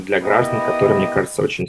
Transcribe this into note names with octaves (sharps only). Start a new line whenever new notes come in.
B3 E4 G4 A#4 D#5